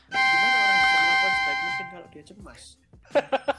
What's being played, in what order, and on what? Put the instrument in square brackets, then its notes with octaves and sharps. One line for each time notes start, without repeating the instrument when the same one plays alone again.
[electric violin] G5 C6